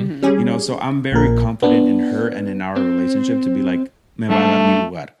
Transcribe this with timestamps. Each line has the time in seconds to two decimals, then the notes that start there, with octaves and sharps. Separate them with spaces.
0.23 G3 C#4 G#4
1.12 A#1 A#2 A#4
1.62 B3 D4
2.76 C4
4.30 G3 A3 D4 A5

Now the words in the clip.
Mm-hmm. You know, so I'm very confident in her and in our relationship to be like, me va a dar mi lugar.